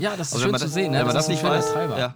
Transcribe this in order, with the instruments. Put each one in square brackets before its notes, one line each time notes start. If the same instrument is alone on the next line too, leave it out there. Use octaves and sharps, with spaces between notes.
[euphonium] D#3
[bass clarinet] A4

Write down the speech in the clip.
Ja, das ist schön zu sehen, ne? wenn man das, das nicht weiß. Ja.